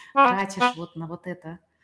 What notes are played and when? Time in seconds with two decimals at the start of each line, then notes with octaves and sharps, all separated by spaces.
0.17 C#4
0.26 B3
0.61 B3